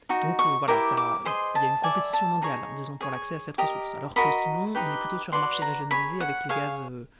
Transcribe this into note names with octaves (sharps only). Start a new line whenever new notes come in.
D#4 F#4
C#6
E4 G4 A#4 D6
D6
G#4 C5 D#5 C6
A5
E4 A4 D5 G#5
A5
D#4 G#4 C#5 A#5
G#4 C#5
G4 A#4 D#5
F#4 A#4 D#5 B5
D#4 G4 B4
F#4 B4 D5 C6
A#5
G#4 C#5 B5
F#5
G#4 C#5 F5